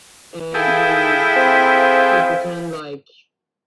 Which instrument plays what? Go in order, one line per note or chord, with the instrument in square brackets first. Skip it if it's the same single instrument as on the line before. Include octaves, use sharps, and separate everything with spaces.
[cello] E4 [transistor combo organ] G#4 A4 G5 [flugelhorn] F5
[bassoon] C4